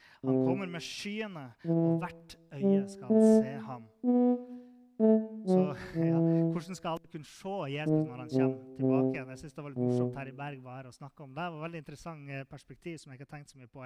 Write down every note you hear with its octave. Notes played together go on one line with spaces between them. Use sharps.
C3
E3
G3
A3
B3
A3
F#3
E3
D#3
C3
C3
B2